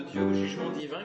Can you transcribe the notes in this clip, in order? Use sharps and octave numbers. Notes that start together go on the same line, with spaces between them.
G2 G3 B3 D4
F#3 A#3 C#4